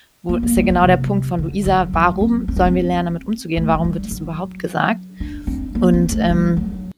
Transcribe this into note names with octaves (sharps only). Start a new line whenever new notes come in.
A#3
A#3
G3
F#3
C3
D3
F#3
F#3
C4
C4
D4
C4
A3
F#3
G3
F#3
D4
C4
A#3
C4
A3
G3
F#3